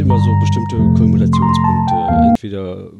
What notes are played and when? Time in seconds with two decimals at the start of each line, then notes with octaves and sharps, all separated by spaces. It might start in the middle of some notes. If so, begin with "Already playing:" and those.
Already playing: G2 D3 G3
0.10 A#5
0.76 F2 C3 F3 A3
1.33 C6
1.42 A#5
1.64 A5
1.87 G5
2.08 E2 E3 A#3 F5